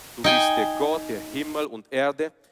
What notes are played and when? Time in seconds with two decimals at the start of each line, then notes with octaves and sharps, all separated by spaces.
0.24 D#4 G5 G#5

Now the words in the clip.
du bist der Gott der Himmel und Erde